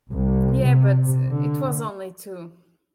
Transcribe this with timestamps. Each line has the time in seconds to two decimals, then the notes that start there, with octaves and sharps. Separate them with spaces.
0.11 C2
0.67 C3
1.27 D3